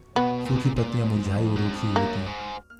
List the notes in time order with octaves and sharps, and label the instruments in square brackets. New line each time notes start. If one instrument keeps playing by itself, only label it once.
[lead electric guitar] B2 [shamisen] B3
[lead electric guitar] A#2
B2
A#2
A#2
G#2
F2
F#2
F2
[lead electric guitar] F#2 [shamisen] A#3
[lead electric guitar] G#2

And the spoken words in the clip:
सूखी पत्तियाँ मुरझाई और रूखी हुई होती हैं।